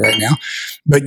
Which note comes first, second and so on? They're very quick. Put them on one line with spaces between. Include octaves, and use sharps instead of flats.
C#7 F7 G7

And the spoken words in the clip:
right now. But